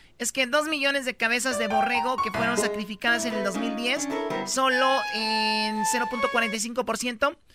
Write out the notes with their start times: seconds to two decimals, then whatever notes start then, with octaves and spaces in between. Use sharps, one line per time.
1.51 D5
1.70 G5
1.95 A#5
2.18 C#6
2.34 C2
2.57 G#3
3.04 A#2 E4
3.28 A3 B3 B4
3.54 G#3 C#4 D#4 F4
3.96 C#4 D4
4.10 E4 A4 A#4 C5 C#5
4.30 F#3 G3 B3 E4 A#4 C5
4.71 G#5
5.22 A5
5.74 A5
6.14 C#5 C#6